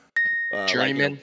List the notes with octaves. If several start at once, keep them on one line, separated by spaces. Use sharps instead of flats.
A#6